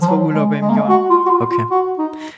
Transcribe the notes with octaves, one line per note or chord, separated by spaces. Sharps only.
F3
F#3
G#3
G#3
A#3
G#3
F#4
F4
F#4
F4
F4
F#4
D#4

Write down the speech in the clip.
zwei Urlaube im Jahr. Okay.